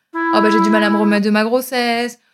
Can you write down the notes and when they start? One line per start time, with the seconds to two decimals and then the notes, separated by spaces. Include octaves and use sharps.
0.13 E4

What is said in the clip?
ah bah j'ai du mal à me remettre de ma grossesse.